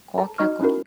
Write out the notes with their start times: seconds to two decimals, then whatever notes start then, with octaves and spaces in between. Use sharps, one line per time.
0.18 A4 A5 A#5
0.38 D#4 F#4 D#5 C#6 F6
0.61 C#4 D#4 E4 F#4 A#4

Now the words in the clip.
kokią koky